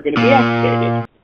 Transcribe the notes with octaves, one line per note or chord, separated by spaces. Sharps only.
A#2